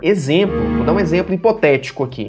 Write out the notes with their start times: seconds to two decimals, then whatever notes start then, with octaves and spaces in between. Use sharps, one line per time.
0.43 D2 A#2 D#3 G#3 A#3